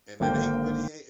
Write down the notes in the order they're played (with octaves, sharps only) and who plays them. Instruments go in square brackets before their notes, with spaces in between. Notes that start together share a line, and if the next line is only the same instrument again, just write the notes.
[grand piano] G#1 D3 A#3 G5 G6